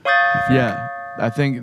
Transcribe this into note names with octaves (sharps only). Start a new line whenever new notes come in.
C#5 F5 C#6 D#6 G6 A6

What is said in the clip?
I think. Yeah, I think